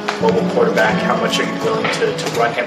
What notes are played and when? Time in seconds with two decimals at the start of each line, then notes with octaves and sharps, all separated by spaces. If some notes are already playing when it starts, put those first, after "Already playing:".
Already playing: G#3
0.21 F#3 D4
0.31 F3
0.41 F#3
0.56 E3
0.87 F#3
0.92 F3 A3
1.28 C#4
1.63 D#3 E3
1.99 B3
2.10 D#3
2.34 B2 D#3